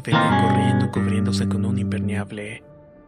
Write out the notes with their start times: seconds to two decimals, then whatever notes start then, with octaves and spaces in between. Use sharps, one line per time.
0.12 D#3 E3 A#3 C4 D#4 F4
0.29 G2 B2 G#3 C#4
0.96 G2